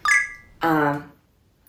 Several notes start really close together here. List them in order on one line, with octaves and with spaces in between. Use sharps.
D6 G#6 B6 C7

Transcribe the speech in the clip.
a